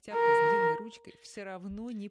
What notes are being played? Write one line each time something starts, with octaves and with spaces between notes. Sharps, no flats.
A#4